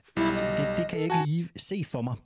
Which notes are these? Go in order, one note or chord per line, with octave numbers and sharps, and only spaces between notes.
B1 G3 E4
D#5
A4
F#4 G#5 A5